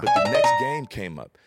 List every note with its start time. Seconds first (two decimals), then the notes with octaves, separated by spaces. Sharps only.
0.07 G#5
0.16 E5
0.25 A#5
0.35 D#5
0.44 A#5